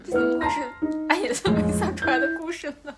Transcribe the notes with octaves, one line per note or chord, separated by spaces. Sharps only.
B3 E4 F6
A5 A#5 C6 A#6
D#4
A1 F2 G#3
E4 G6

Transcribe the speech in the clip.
这怎么会是安野秀明想出来的故事呢？